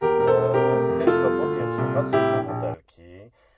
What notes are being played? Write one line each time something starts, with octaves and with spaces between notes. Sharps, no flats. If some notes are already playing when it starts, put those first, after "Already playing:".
E2 G4 A#4
E1 A#4
A4 C5
E1
C3 G4 A#4
A3
F2
C3 F4 A4
G3
D2
A#2
C2
C2
A2 E4 G4
A#1
A#1